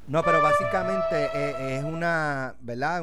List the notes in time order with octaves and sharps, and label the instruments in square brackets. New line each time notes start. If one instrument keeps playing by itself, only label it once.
[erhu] D5
E5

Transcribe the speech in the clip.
No, pero básicamente eh, es una, ¿verdad?